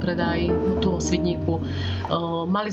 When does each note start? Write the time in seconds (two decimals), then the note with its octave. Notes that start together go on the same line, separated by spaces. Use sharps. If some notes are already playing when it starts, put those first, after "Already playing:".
Already playing: F1
0.21 D#2
0.48 D#2 A4
0.77 D#2
1.04 D#3
1.32 F#1
1.60 F#1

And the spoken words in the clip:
predaji tu vo Svidníku. Mali